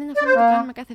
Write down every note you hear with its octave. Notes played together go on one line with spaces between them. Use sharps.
D5
C5
A#3